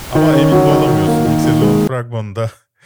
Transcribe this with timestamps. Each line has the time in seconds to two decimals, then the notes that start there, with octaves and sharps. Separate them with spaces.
0.15 D#3
0.33 C#4
0.52 F#3
0.70 D#3
0.88 D#3
1.07 A#3
1.25 D#3
1.44 D#3
1.61 G#3